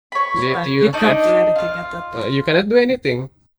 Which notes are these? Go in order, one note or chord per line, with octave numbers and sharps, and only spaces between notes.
C#5 B5
D4 D#4 D#5
F4 F5